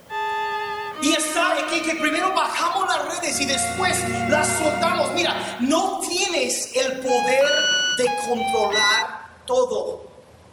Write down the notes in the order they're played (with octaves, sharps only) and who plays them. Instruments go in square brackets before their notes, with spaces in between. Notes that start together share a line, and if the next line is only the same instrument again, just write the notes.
[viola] G#4 A5
D#4 D#5
D#5
[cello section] F2 A#2 G3 F#4 F5
[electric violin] G#5
F#6
G#5
G5
B6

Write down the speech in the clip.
Y está aquí que primero bajamos las redes y después las soltamos. Mira, no tienes el poder de controlar todo,